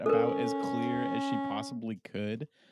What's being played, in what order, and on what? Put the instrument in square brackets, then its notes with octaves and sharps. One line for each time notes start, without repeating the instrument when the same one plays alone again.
[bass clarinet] C#4 [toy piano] A4 A#4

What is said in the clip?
about as clear as she possibly could